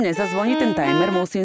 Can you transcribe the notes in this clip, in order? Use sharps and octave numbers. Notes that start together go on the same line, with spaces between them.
A4
D#4
F4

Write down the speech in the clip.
nezazvoní ten timer, musím